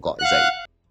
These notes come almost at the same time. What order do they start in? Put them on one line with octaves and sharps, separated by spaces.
F#6 F#5 F5